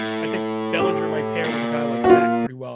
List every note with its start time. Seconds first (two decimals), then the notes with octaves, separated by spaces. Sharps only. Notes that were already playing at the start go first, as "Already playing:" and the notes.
Already playing: A2
0.80 G4
1.44 A#2
2.04 F#4
2.10 F4